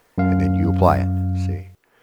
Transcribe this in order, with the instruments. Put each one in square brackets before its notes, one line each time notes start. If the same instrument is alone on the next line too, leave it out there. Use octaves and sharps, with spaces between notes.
[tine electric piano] F#2 F5